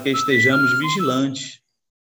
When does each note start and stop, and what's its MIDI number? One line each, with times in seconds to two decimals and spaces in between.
0.13 0.27 88
0.30 0.51 95
0.51 0.82 89
0.83 0.95 84
0.99 1.11 88